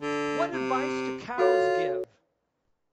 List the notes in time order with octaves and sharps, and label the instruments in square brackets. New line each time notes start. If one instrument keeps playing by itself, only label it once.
[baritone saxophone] D3
C3
[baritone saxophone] F4 [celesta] F#4 A4 C#5